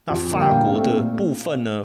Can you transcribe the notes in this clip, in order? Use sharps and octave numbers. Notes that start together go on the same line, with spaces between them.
F2
D3 G3 A#3
G5
A#2 F5
A3 C4
A#2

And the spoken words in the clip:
那法国的部分呢？